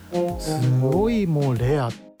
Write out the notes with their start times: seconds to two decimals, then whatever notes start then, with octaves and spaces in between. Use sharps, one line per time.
0.13 F3
0.46 D#3
0.80 C3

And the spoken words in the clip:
すごいもうレア